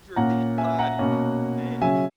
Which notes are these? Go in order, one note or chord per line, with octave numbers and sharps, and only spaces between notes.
A#2 A#3 C#4 F#5 A#5
E5 G#5
F#5 A#5
B2 A#3 C#4
C#3 F#3 C#4 E5 G#5